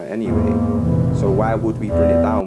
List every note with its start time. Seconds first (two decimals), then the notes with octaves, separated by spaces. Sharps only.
0.24 E2 G#2 A#3
0.81 F1 A#1 E3
1.89 E2 D5